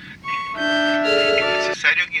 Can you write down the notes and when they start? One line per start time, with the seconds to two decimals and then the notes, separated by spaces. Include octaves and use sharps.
0.25 C#6
0.58 D4 E5 G6
1.05 G#4 A4 D5 F6
1.40 F#4 A4 D5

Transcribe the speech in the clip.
eh, es necesario